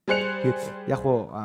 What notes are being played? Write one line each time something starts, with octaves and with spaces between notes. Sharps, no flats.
G3 G#4 C5 F#6 C#7 F7